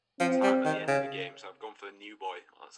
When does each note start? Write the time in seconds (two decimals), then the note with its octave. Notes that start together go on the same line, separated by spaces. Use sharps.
0.20 F3 C4
0.43 G3
0.65 D#3
0.88 C#3